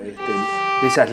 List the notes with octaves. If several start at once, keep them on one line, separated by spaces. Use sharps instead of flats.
G4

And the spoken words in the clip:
este, de esas